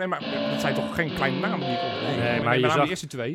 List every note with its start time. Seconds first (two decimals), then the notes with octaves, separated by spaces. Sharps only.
0.21 A3 C#4 D4 C5 E5 G5
1.09 F#3 E4
1.61 C5 F5 F#5
1.91 C4 G4 A4 C#5
2.18 F#2 A#2 D4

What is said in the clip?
Nee, maar ja, dat zijn toch geen kleine namen die ik opnoem. Nee. Maar je zag- de eerste twee.